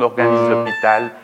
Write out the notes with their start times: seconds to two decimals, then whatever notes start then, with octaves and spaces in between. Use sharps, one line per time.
0.18 A#2
0.66 A5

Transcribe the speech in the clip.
organise l'hôpital,